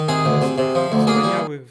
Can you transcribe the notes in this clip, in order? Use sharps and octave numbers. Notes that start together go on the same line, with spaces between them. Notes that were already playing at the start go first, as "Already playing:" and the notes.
Already playing: D#3
C3 G#4
D2
C3
C3
F3
D2
A#3 G#4
G3